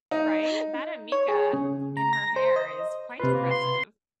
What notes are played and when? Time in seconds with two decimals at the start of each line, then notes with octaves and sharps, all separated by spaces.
0.11 D#4
1.12 C#5
1.28 G#4
1.53 C#3
1.97 A#5
2.13 A#6
2.36 C5
2.56 D#5
3.20 C3 F4 B4
3.33 A#3
3.51 C6